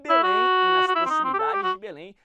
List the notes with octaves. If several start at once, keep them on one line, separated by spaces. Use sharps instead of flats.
E4
F#4
F#4
E4
C4
D#4
C4
G4
A4
G4
F#4